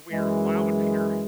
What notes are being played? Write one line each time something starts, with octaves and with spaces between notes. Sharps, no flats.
F#2 E3 G#3